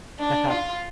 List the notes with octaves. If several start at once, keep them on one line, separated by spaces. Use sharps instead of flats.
D4
F4